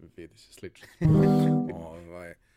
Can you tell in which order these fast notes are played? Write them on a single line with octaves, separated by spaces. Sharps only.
D#3 G#3 G3 B3